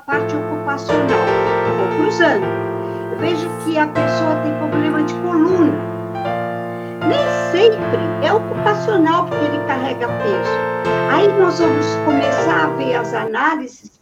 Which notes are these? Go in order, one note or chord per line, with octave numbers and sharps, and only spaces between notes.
A2 F3 A4
A2 F3 A#4 D5
A4 C5
G4 A#4
G4 A#4
A#2 F3 A4
A#4
A4
A2 F3 G4 A#4
A#2 F3 A4
A#2 F3 C5 E5
A#2 F3
A2 F3
G5
A#2 F3 D5 F5
A#2 F3 F5
E5
D5
C5 E5
A2 F3
C3 F3
A2 F3 A#4 D5
A#2 F3 D5
C5
A#4
A4 C5
C3 F3 A4 C5
A2 E3 A4
F5
E5
D5
C5
C3 E3 G4 A#4